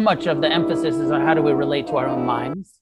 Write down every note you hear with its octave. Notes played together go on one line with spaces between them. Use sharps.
G#2 D#3 G3 A#3 D4 E4
E2 B2 G3 B3 D#4
F2 C3 E3 A3 D4 D#4 F4
E4 F#4